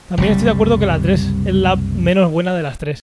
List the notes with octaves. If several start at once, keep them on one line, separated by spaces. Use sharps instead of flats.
F#1 C2 G3